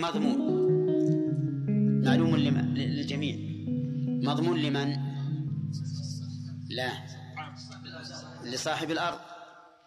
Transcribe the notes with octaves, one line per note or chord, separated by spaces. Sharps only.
G#3
B3
C#4
D#4
D#3 F#4
D#3
D#3 D#4
D#3
C#3
C#3
C#3 G#3
C#3
G#2 B3
D#3
D#3
D#3
D#3
G#2
D#3
D#3
C#3 B3
C#3
C#3 B3
C#3
C#3
C#3
C#3
C#3
D#3
G#2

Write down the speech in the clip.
مضمون. معلوم للجميع. مضمون لمن؟ لا. لصاحب الأرض.